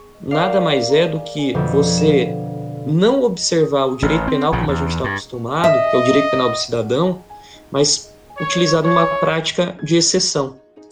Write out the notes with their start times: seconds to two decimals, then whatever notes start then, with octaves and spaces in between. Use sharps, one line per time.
0.31 A#4 D5 F5
1.55 F2 B2 D3 F3
1.98 E7
4.02 A1
4.28 C4
4.52 A#1 C#3 F3
4.69 E2
5.04 G2
5.64 D#5 E5
8.38 C#5
8.84 C#5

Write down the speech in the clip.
nada mais é do que você não observar o direito penal como a gente está acostumado, que é o direito penal do cidadão, mas utilizar uma prática de exceção.